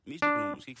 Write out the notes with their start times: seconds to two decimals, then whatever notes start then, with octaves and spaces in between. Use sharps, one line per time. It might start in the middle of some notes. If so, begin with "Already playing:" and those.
0.22 D4